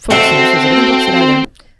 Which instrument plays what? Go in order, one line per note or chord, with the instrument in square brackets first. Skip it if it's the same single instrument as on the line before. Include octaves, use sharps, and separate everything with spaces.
[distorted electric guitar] C4 [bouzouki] F#4 A4 E5